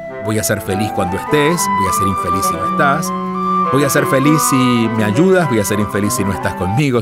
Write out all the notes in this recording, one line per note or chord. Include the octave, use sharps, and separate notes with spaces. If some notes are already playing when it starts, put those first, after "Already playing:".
Already playing: E5
C3
A2
A2
B2 F#5
A2 G5
C3
B3 A5
A3 B5
C6
G3 B5
A3 D6
B3
G3
G3
F#3
E3
F#3
C6
D6
E3 C6
E3
D6
F#3
C6
B3 D6
C6
B5
B3
A3
F#3
F#3
F#3
G3 B5
C3 C6
D6
C6
B2 C6
C3
B5
F#3 G5
G3 A5
G5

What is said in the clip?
Voy a ser feliz cuando estés, voy a ser infeliz si no estás, voy a ser feliz si me ayudas, voy a ser infeliz si no estás conmigo,